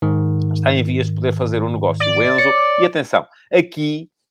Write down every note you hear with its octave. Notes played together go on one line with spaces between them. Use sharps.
G#2 D#3
D5
C#5 C#7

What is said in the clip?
está em vias de poder fazer o negócio Enzo, e atenção, aqui